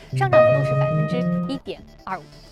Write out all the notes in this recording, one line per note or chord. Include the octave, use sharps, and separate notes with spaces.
C3
A#2 D#5
C#3
C#3
D#3
F3